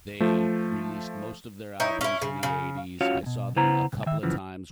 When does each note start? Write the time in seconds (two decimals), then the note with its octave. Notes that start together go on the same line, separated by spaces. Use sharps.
0.20 F3 A3
1.80 D#4 E4 C#5
2.01 C#4 E4
2.22 C#3
2.43 C#3
3.01 C#4 F4 F#4 C#5 F5
3.23 F#2 B2
3.56 C#3 B3 E4 C5 A#5
3.93 C2 C3
4.06 D#3 E5
4.23 F#2 C#3 E3 F3